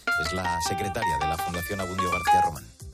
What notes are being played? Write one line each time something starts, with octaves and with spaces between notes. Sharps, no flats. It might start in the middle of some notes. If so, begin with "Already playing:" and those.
F5
E5
A#5
G4
A#5
G4
G4
D5
E5
C#5
D6
G#4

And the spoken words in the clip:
es la secretaria de la Fundación Abundio García Román.